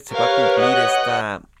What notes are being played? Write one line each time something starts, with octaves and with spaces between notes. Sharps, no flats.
G4 A#4 B4 C#5 F5
D#5 F#5